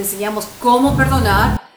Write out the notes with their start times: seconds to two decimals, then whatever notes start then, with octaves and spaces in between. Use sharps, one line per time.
0.87 D2 B2
1.10 F2 C#3
1.31 C2 G#2 C#3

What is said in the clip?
enseñamos cómo perdonar